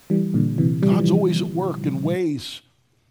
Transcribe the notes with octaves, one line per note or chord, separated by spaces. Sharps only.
E3 G3
A#2 D3
C3 E3
G3
F3
E3 G3